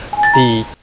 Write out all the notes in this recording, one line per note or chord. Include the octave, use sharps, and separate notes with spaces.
G#5
A6
A#5